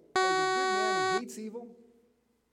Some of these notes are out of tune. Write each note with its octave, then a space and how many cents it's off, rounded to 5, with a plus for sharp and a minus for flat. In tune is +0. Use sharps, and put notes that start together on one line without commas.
F#4 +25